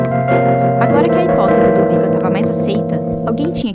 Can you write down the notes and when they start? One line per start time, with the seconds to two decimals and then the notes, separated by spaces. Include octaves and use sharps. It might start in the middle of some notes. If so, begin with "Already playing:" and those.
Already playing: C3 F3 A#3 C5 E5
0.11 F5
0.28 C3 F3 A#3 C#5 F5
0.82 E5
0.89 G#2 E3 A#3 C#5 F5
1.09 C5 E5
1.29 C#5 F5
1.48 G#2 E3 A#3 C5 E5